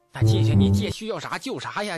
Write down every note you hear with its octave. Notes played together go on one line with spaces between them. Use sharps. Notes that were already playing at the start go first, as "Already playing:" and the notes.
A2
G2